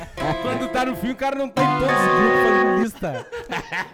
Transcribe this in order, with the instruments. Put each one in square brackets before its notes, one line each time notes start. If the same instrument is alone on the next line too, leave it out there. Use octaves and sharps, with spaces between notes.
[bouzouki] F3 E4
[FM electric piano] D3 C6 [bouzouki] B3 F4
[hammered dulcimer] B2 [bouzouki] B3 C4 [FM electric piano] C5 C#6 A6 [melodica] C#5 D#5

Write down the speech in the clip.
Quando tá no fim, o cara não tá em todos os grupos fazendo lista.